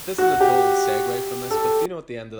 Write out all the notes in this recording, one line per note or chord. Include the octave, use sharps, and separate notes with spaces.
F#4
G4
A4